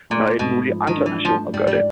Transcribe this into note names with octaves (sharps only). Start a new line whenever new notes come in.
A#2 A3
G#2 B2
F3
D#3
D4
E3
F3 A3
G#2 G3
G3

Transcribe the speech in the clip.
når alle mulige andre nationer gør det?